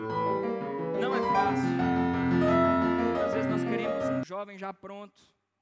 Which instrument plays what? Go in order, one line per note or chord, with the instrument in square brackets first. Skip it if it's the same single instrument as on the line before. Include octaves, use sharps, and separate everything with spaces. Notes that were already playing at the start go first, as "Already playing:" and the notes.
Already playing: [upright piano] A2
E3 B5
G3
A#3
C#3
E3
G3
A#3 C6
B5
C#3
G5
C3
F3
F2 F#5
F2
C3
F3
D#5
F2 E5
F2
F3
A#3
C#4 D#5
C3
F3
A#3
C#4 D#5
C3 D#5